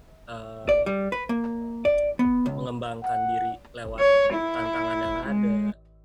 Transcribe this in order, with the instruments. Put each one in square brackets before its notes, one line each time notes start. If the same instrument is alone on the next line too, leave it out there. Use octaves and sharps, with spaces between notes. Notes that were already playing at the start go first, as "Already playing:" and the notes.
[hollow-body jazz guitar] D5
G3
B4
A#3
D5
B3
C#2
[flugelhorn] F#5
[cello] C#5
E4
G#3